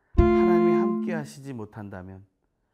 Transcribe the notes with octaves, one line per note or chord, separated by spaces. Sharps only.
A3 F4